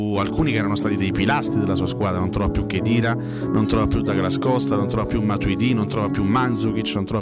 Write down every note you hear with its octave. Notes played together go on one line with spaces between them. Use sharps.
A2 F#3 A3 D4
D3 G#3 D4
A2 F#3 C#4 E4
E3 A3 D4
C#3 F#3 C#4 E4
B2 F#3 B3
A2 G#3 D4
A2 E3 G#3 D4
B2 A3 E4
B2 G#3 D4
F#3 C#4 E4
C#3 G#3 C#4 E4
C#3 F#3 C#4 E4
C#3 G#3 C#4
B2 F#3 B3
B2 F#3 A3 D4
E3 G#3 C#4
C#3 F#3 A3
D3 F#3 C#4
F#3 C#4 E4
F#3 A3 D4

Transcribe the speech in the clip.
alcuni che erano stati dei pilastri della sua squadra, non trova più Kedira, non trova più Douglas Costa, non trova più Matuidi, non trova più Mandzukic, non trova